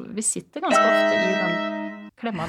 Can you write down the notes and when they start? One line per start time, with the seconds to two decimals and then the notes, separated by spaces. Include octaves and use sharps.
0.71 G#3 D#4 D#5 E5 G5 E6